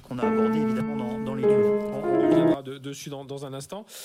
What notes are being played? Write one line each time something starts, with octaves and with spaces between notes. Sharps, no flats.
A3 A4
G#3 G#4
F4
E4
D#4
E3 E4